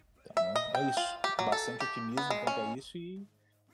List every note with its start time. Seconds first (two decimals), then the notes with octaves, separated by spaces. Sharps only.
0.37 E5
0.56 D#5
0.75 G5
0.97 F4
1.24 G4
1.39 F#3
1.52 A4
1.80 G4
2.17 B3
2.30 G#3
2.47 C#4